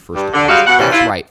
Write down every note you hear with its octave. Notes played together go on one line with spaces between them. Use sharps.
G2
D3
G3 G#3 F#4 F5
B2 F#5
G2 C3 E3 G3 C#4
E4 F4